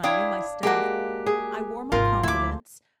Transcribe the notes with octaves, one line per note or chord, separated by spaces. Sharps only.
D4 E4 C#5 F5 G5 D#6
G#3 A#3 F#4 G4
G#4
G#1 C3 F3 F4 A#4
D2 E4 D6